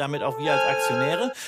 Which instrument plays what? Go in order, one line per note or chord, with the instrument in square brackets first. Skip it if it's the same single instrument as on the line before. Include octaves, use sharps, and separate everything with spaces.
[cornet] A4
[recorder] C5 [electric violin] G#5 F6